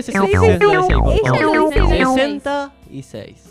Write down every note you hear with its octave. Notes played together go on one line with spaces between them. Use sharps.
G3
F#2
G#4
F#4
A1
C3
D#4
D#4
G1
C4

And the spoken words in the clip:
ese Sí, sí, sí. 66, por Ella favor. lo dice bien. 66.